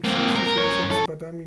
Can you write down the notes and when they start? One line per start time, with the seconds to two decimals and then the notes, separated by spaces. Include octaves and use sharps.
0.04 A#3 C4
0.36 A#4
0.57 F#2 C#5
0.91 A4